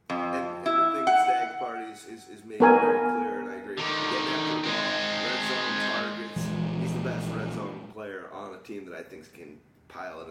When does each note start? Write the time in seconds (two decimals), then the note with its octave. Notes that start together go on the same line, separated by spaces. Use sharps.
0.10 F2
0.66 E4
1.07 F#5
2.60 B3 A#4 G#5
3.77 D3 D#3
4.64 G#3 C4
6.36 A#1 E3 G#3